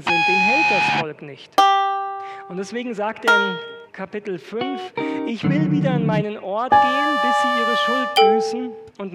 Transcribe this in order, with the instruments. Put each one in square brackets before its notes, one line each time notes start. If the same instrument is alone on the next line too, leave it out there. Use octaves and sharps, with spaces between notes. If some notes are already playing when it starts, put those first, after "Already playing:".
[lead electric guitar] D2 G#5
[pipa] G4
A#4
[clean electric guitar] F#4
C#4 D#4 G4 A#4
D#2 D3 D#3 F#3
[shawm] D5 [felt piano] G#5
[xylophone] A4 G5 G7